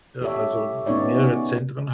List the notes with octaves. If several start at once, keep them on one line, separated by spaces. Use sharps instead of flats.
G4 A4 C#5 E5
B3 C#4 D#4 C#5 D5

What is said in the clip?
äh, also die mehrere Zentren